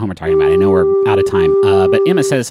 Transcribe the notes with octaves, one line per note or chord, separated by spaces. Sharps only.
G4
G4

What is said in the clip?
home are talking about. I know we're out of time, uh, but Emma says,